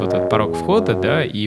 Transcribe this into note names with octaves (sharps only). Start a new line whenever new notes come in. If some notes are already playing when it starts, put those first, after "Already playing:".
Already playing: F#2
D#5
E2 G#4
G#5
F#2 E5
F#4